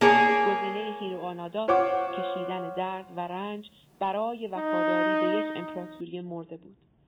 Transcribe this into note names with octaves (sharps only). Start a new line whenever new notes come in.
A#3 G#4 C#5
F4 C5 C#5 F#5 D6
D#4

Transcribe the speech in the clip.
گزینه هیرو کشیدن درد و رنج برای وفاداری به یک امپراتوری مرده بود